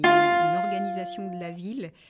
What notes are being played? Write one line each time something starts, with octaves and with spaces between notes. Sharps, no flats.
F4